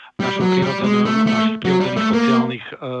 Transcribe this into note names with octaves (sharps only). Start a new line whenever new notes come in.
G3
F#3
G3
G#3
A3
A3
F#3
G3
A3
A#3